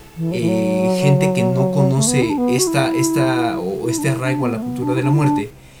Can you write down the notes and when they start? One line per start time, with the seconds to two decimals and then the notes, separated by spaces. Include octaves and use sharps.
0.17 E3
0.32 F#3
0.40 E3
0.48 F#3
1.96 A3
2.07 B3
2.23 E4
2.30 D4
2.38 B3
2.59 F#4
2.67 E4
3.83 E4
3.98 D4
4.03 E4
4.23 D4
4.43 B3
4.55 A3
4.62 B3
4.82 D4
4.95 E4
5.02 D4
5.14 E4
5.21 D4